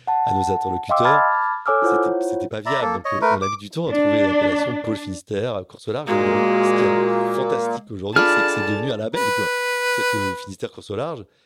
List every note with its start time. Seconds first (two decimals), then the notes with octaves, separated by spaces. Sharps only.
0.07 F#5 A5
0.89 D#5 F5 G5 C6 D6 E6
1.05 A5 B5 D6 F6 G#6 A6
1.66 A4 C#5 G#5 D6 E6 F6
1.82 E4 F4 C5 C#5 F#5
2.66 D5 E5 A#5 B5
2.81 A#3 A4
3.05 C#5 D#5
3.22 A3 A#4 B4
3.42 D6
3.89 D4
6.07 A#2 G#3 A#3 F#4
8.16 D4 F4 G#4 A4 D5 A5 B5 F6
9.15 B4